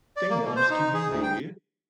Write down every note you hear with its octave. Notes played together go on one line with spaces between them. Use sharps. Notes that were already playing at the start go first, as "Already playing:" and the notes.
D5
A#3
B2
C5
D#4
G#4
D2
G5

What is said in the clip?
tenhamos que viver